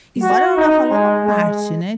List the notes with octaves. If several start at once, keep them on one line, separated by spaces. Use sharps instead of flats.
F#4
D#4
G#3
G#3